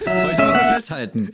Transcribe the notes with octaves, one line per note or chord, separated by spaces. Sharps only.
F#3 E5
C#4 E5
F#5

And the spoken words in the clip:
wollte ich noch mal kurz festhalten.